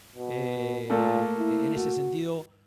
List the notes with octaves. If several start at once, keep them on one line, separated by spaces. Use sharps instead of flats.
B2
A#2 A3 A#3 A4
E4
F#4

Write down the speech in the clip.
eh, en ese sentido,